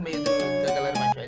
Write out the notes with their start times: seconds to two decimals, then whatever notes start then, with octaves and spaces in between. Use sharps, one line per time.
0.13 D4
0.26 C#5
0.40 F#2
0.67 D3 F#5
0.95 G#3 G#5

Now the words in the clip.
meio do, da galera mais velha